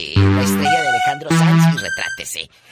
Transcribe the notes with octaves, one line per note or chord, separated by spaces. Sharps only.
G2
F#5
E3
G6